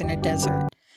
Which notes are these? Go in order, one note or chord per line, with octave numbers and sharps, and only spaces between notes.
G1 G4
F#2 G4
D3 G4 B4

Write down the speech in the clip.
in a desert,